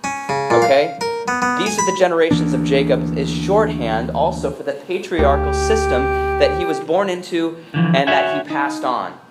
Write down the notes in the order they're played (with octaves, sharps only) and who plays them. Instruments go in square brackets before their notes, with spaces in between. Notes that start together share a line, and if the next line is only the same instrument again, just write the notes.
[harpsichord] C#4
C#3
A#2
F5
A#4
B3
B3
G#5
B5
[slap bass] D2 E3 A#3 D4
[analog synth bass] D2 [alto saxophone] G4
[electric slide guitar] D3 E3 F3
F#4 C#5 E5 F#5 G#5
D#4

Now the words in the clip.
Okay? These are the generations of Jacob, is shorthand also for the patriarchal system that he was born into and that he passed on.